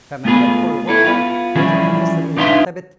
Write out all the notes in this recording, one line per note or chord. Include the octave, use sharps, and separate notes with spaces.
A3 B3 F4 G#4 B4
E4 A4 B4
B3 F4 B4
E3 F3 G3 C#4 E4 G#4
D4 D#4 F4 B4 E5 C6